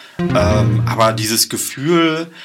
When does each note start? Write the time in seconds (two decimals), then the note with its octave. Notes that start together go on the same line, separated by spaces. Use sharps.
0.19 F3
0.30 C3
0.40 F2
0.51 A#2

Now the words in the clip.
Ähm, aber dieses Gefühl,